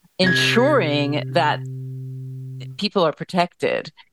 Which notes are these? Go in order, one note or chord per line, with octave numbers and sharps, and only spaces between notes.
C3 G#6 A#6